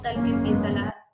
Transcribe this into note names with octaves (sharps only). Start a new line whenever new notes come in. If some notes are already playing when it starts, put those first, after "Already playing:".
Already playing: G#1 F#2 C#3
A#3 C#4
G#3 B3